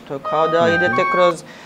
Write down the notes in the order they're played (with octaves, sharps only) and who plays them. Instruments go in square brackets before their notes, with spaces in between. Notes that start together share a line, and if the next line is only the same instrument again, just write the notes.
[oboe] D#5
G5
C#6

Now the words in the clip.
To je kao da mm -hmm. idete kroz